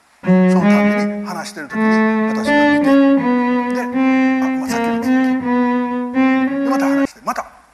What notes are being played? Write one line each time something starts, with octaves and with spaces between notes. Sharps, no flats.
F#3
G#3
A3
D4
C#4
B3
C4
A#3
C4
B3
C4
C#4